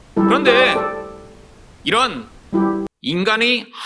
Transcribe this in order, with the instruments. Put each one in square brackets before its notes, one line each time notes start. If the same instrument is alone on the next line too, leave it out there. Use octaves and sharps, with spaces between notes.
[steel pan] G3 E4 G4 A4
G4 C5
D5 G5
A4 D5
G3 E4 G4